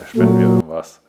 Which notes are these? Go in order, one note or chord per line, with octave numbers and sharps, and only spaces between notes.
A#2 F#3 A3